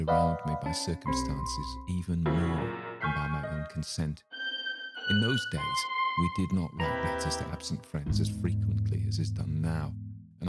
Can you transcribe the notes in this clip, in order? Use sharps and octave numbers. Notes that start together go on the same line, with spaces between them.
B4 D5 D#5 F5 F#5 B5
C#4 A5
B1 C4 B5 C6
A#2 C#3 F#3 C4 E4
F#2 A#2
G#5 C#6 F6 G6 B6 C7
D#5
G6
F#6
C6
D#2 C4 E4 G4 B4 A#5 B5
E2 G#2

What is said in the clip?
around me by circumstances even more than by my own consent. In those days, we did not write letters to absent friends as frequently as is done now, and